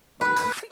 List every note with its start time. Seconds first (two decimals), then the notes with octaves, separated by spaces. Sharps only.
0.21 B4